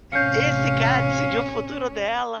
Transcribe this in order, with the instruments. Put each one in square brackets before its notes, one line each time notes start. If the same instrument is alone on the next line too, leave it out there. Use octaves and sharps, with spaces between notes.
[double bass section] A1 C3 [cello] C#4 [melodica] F5 [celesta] G6 C7 C#7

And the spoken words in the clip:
esse cara decidir o futuro dela.